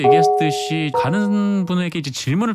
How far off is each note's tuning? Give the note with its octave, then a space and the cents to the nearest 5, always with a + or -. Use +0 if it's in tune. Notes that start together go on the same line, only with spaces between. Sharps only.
G#4 -10 D#5 -5 F#5 +0
B4 +0 F#5 -25 A#5 +0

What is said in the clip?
얘기했듯이 가는 분에게 이제 질문을